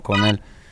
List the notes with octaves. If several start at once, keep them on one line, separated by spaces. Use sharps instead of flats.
B5 D#6 F#6